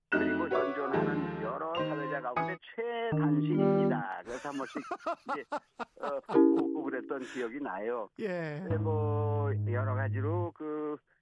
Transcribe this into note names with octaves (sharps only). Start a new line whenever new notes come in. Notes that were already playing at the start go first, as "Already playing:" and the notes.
F2 F#3 A3 D#4 F#6 E7
F#4 B4 C#5 E5 D6
D#2 D#3 F3 G#3 A4
D#3 C5 F7
E3 B4 G#5 D#6 C#7
D#3 D4
G3 B3 F4
C#4 E4 G4 A#4
G#2 D4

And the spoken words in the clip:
그리고 현존하는 여러 사회자 가운데 최단신입니다. 그래서 한 번씩 이제 어, 웃고 그랬던 기억이 나요. 예. 근데 뭐 여러 가지로 그